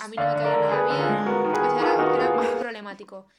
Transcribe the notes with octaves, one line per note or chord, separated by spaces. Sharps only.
D3 D5 F5
D3
A#4 D5
D3
B3 G#4 B4
D3 A#4
F4 G#4
G#3
B3 F#4 A#4
D#3
G#4 B4
B3
D#3 F4 G#4
B3 D#4 F#4
B3 F4 G#4
A#3